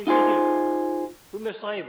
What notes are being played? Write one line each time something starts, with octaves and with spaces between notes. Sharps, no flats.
D#4 F4 G#4 C5